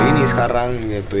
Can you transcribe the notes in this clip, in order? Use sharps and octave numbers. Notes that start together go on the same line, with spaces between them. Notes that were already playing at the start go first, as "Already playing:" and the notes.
Already playing: B2 F#3 A#3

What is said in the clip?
ini sekarang gitu